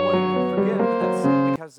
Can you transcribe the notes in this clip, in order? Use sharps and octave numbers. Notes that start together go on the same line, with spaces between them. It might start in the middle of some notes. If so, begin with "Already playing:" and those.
Already playing: G2 F#3 C#5
F#3
B3
G3
A#3 C5
F#3
C#3 C5